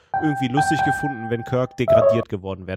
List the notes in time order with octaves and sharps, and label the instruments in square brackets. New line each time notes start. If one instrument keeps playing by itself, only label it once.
[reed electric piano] G5
G5
G5
E5
D#5
C#5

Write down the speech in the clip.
irgendwie lustig gefunden, wenn Kirk degradiert geworden wäre.